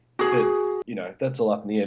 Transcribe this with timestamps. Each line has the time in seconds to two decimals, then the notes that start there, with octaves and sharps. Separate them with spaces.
0.19 F#4 G#4